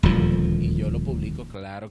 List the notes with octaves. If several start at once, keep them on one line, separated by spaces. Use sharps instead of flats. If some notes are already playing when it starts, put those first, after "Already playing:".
D#1 D2 F3